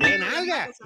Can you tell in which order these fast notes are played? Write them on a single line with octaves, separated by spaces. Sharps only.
E7 A6 C#7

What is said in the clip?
¿Qué nalgas,